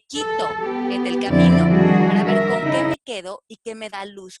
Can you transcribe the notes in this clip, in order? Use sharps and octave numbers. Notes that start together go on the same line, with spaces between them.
A4
B3 G4
F2 D3 F3 C4 E4 D5
D#3 G3 D4 F#4 G#4
A#4 E5
C#3 D#4 E4